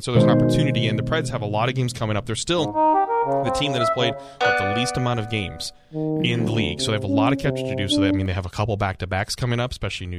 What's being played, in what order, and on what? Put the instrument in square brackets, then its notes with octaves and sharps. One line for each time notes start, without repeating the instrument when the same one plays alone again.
[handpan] B2 D#3 G#3 C5
[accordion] G#2
D#4
G4
A#4
C#3
C4
C#3
E5
C#3
[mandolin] B3 D5 F#6
[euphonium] D#3
D2
C3
C#4
C3
D4